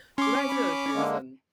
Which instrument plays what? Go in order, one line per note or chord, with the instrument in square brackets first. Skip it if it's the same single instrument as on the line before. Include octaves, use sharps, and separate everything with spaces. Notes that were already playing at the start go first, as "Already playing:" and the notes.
[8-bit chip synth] C#4 D6 [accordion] C6
[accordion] B5
D3 G#3 A#3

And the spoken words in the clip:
不太适合学生。